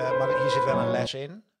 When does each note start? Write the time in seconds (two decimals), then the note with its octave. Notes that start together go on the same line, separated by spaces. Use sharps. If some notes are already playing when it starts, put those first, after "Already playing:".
Already playing: D#3 A#4 B4
0.11 C5
0.30 C5
0.49 B4
0.68 A#2 F#3 C#5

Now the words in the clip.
maar hier zit wel een les in.